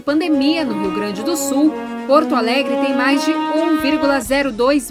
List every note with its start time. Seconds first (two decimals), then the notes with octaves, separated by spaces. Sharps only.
0.22 C#4
0.70 D#4
1.18 C#4
1.67 A#3
2.15 B3
2.62 C#4
3.10 D#4
3.59 D#4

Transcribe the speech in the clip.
pandemia no Rio Grande do Sul, Porto Alegre tem mais de 1,02